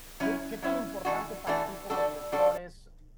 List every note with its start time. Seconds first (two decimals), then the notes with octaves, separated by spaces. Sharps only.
0.20 F#3 C#4 E4
0.62 F#3 C#4 E4
1.05 E3 A3 D4 F#4
1.47 E3 A3 D4 F#4
1.90 G3 D4 F#4 A4
2.32 G3 D4 F#4 A4